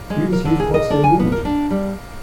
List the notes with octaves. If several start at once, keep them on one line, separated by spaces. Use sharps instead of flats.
G#3
A#4
D3
G#4
D#5
D4
G#5
B3
A#4
D4
G3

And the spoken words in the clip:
vieles lief trotzdem gut